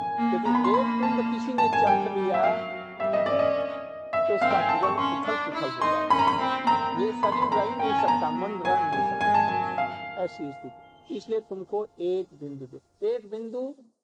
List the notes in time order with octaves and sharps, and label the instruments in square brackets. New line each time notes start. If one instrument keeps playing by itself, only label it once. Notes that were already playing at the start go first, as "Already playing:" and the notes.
Already playing: [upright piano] G#5
[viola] A#3
[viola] B3 [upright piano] A#5
[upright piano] B5
C6
[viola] A#3 [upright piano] B5
[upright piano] A5
A5
G#5
[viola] G3 [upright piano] G5
[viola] G3
[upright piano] E5
[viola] F#3 [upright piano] F5
[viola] F#3
[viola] G3 [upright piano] E5
[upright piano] D#5
[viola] C#4 [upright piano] D5
[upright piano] D#5
E5
[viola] C4 [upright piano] F5
[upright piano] G5
G#5
A5
C#6
[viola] C#4 [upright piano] C6
[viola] D4
E4
[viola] D#4 [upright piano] C6
[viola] C#4 [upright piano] B5
[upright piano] A#5
B5
[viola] C4
[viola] C4 [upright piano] A#5
[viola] B3
[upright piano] B5
C6
B5
[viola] C4 [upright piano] A#5
[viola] C#4 [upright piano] G5
[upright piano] G#5
A5
[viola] B3 [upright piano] A#5
[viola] F#3
[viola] F#3 [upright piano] G#5
[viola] G3 [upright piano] G#5
[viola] G#3 [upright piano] G#5
[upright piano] A5
[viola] F#3 [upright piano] G#5
[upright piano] F5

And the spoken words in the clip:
यदि एक बूंद किसी ने चख लिया तो उसका जीवन उथल पुथल हो जाएगा। ये शरीर रह नहीं सकता, मन रह नहीं सकता ऐसी स्थिति। इसलिए तुमको एक बिंदु दे। एक बिंदु